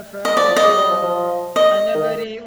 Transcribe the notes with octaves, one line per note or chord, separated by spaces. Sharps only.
D#5
F3 D5
F3
D#5
G#3
G3
F3
F3
D#5
D#3